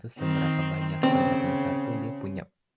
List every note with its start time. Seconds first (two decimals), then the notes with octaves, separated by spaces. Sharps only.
0.19 D#3 C4
1.03 C#3 C4